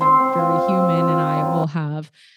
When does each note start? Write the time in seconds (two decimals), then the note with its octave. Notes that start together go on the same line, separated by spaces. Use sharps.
0.01 C4 C6
0.20 C4
0.39 F4
0.58 C4
0.78 C4
0.97 F4
1.15 F4
1.36 F#2